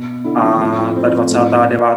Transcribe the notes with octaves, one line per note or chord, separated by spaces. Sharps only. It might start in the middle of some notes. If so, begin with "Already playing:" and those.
Already playing: B2
D3 E4
F2
F2 A2
C4
A2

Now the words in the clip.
A ta 29.